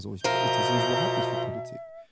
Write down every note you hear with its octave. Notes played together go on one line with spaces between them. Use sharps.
B2 F3 A#4 E5 A#5 G6